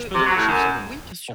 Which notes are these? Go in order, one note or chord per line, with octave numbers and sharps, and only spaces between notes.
C3
F#3
A2
F#2